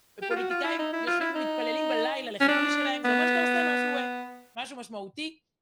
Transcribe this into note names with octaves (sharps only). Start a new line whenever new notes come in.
G4
F4
F#4
F4
E4
D#4
E4
F4
E4
D#4
C#4
D4
B3